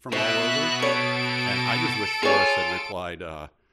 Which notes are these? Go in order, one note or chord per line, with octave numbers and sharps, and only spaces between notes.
B2 C5 E5 F#6
A4 C#5 D7
F4 G#4 C#5